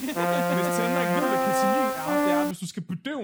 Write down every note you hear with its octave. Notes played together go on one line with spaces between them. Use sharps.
F3
C4
D4